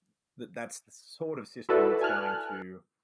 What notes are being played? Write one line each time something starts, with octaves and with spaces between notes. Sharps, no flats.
E4 F#4 A4 B4 D5 E5
G#5 A5 F6 F#6